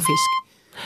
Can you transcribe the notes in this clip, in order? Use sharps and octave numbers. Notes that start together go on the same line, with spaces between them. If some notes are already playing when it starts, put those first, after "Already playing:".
C6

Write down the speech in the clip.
fisk.